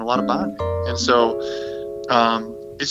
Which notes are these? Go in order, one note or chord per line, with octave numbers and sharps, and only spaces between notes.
G#3 C#4 D4 C5 E5
F2 A#4 D5 A#5 C6 D6
A#3 C4
F4 G#4 C#5 E5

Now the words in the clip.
a lot of bonding, and so um, it's